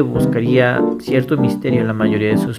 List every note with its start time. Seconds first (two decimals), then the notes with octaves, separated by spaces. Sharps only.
0.15 C3 D#3 G3 B3
0.45 D3 F#3 B3
0.76 F#3 A#3 D4 F4 A4
1.07 C#3 F#3 B3
1.37 G3 A#3 D4
1.68 A2 E3 A3
1.99 A2 F3 G#3 C#4
2.30 E3 G3 B3 D4